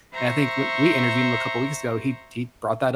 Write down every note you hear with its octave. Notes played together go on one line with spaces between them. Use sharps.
C5 E5 A#5 C#6